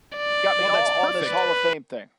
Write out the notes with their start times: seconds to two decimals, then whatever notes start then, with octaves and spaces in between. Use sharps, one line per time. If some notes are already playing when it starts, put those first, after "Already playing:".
0.17 D5
1.31 B4